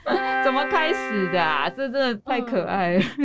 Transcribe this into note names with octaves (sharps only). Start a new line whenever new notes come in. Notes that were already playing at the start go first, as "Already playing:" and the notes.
C4 G4 G5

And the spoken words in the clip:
怎么开始的啊？这真的太可爱了。